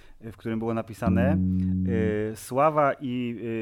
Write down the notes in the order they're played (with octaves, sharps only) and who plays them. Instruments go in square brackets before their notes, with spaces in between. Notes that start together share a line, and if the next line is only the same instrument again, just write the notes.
[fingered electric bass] F#2